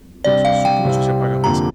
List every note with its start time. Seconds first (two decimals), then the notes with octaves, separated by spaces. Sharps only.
0.24 C3 G3 D4 G4 D5
0.45 F5
0.65 G5
0.85 C2 C3 G3 C4
1.44 F2 D3 A#3 G4 A#5